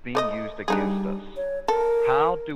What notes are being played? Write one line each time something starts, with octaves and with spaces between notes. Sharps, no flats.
A3 D5 D#5
G3 D4 D#4 G#4
C#5
A4 A#4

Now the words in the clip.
being used against us. How do